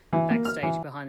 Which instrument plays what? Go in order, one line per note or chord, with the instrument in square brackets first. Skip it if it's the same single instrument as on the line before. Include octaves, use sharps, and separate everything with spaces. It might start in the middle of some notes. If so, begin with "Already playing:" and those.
[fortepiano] E3
A#3
F6
E3